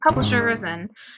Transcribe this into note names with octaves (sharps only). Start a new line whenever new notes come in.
A2
C#3
G#2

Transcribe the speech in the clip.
publishers and